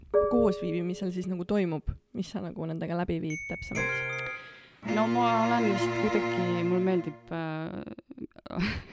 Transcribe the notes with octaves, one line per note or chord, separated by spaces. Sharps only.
G#4 D5
C#7
C3 A#4 C5 G#6 C7 D7
F6 G7
D#6 C7
A#2 F4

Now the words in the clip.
koosviibimisel siis nagu toimub, mis sa nagu nendega läbi viid täpsemalt? no ma olen vist kuidagi, mulle meeldib äh,